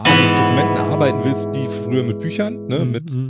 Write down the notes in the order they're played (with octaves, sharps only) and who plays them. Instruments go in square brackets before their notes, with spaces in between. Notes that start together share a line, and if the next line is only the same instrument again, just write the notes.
[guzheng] G#2 E3 B3